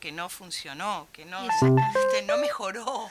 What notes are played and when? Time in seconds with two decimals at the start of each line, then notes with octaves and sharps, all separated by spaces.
1.49 A5
1.62 C3
1.77 A5
1.95 C5
2.29 D5